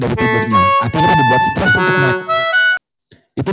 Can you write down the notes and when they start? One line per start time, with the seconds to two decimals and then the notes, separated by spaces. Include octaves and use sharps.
0.17 A3
0.53 C#5
0.95 A5
1.65 F#5
1.77 F#3
2.28 E5
2.52 F#5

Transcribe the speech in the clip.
dari tidurnya. Artinya kita dibuat stres untuk melek. Itu